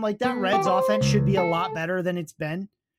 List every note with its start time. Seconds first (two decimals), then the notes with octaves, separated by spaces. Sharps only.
0.24 B3
0.53 G4
0.66 C5
1.01 C#2
1.37 A4